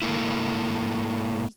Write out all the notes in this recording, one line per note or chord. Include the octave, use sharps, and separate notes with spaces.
G#2 A3 A#3 E4